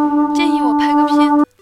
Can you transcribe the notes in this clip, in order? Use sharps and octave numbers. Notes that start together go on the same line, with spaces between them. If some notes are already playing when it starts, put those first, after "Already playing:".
Already playing: D4
D4